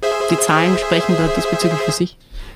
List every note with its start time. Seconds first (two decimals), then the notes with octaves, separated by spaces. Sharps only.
0.03 G#4 C5 E5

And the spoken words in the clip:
die Zahlen sprechen da diesbezüglich für sich.